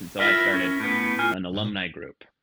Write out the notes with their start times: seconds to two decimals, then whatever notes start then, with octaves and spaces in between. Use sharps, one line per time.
0.18 E4 F4 A#4 E5
0.54 C#4
0.80 A2 B3
1.19 A2 F4 G#5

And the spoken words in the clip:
And so I started an alumni group